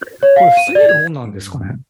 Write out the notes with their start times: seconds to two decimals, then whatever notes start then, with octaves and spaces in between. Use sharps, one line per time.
0.23 C#5
0.36 F5
0.57 D#7
0.75 D5
0.89 G#6